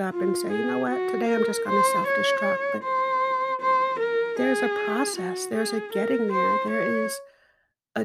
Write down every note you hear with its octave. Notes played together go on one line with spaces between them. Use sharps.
F4
G#4
F#4
A#4
C5
C#5
C5
C5
A#4
G#4
F#4
G#4
A#4
C5
C#5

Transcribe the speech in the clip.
up and say, you know what, today I'm just going to self destruct. But there's a process, there's a getting there, there is a